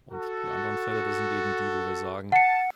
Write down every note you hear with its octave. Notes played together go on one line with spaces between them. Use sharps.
F#4 A4
F#5 A5 C#7